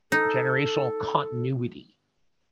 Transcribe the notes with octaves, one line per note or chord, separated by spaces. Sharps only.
D#4 A4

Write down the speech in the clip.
generational continuity